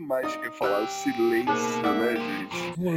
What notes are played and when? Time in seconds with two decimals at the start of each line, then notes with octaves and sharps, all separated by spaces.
0.23 D#4 D#6
0.62 C#4 G4 G5 E6 F#6
1.47 B2 A#3 D#4 G#4 C5
1.84 D5 E5 F#5 E6
2.16 F3 G4
2.51 E2 A#2 F3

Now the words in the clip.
mais quer falar? O silêncio, né, gente? Vou,